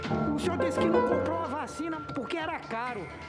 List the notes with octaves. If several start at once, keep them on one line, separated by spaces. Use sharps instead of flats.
D#2 D#3 A3
F#2
C5
E3 A3 C5
B4
F#2 C5